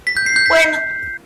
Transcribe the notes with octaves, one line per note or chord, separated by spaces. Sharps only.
B6
G6
C7
G6
B6